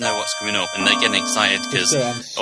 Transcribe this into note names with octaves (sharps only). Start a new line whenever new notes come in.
D#5 F5 A#5 D6 G6
A3 B3 C#4 D5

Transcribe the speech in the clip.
know what's coming up, and they're getting excited because So so